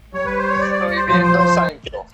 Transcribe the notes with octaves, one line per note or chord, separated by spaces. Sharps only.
G3 C#5
B4
C5
C#5
D5
D5
C5
F3 C5
C5
C5